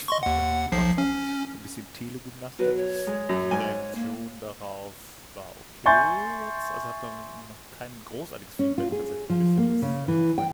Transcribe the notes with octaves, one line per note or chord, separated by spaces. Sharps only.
D#5 C6 C#6
D#2 F#5
B1 F3 C7
C#4
B2 F#3 B4
C#5
G#3
F#2
G#2 G#5
A#3
E5 G#5 C6 C#6 G6 A6
C#4
F4
G#4
F3
A#3
C#3
E3
G5